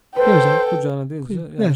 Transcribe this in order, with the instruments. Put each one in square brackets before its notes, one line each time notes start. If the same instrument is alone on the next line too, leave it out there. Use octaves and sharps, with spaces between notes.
[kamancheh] A4 G5 [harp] B4 [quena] C5